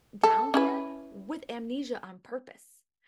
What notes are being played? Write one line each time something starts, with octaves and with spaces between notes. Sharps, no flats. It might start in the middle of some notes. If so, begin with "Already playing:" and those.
A4
C#4 E4 B4